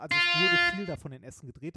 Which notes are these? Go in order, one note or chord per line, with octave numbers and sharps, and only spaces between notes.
F4